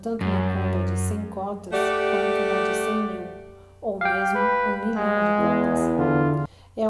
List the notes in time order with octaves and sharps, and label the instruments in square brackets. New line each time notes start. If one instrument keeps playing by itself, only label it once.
[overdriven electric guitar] F#2
[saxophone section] A3 G4 D5 F#5
[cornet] G4 [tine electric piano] F5 G5
[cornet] B4
G#3
[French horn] E2
[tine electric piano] D3 [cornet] F4